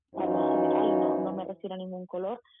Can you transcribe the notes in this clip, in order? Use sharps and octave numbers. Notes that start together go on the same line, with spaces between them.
F#2 E3 D#4 F4 F#4 C5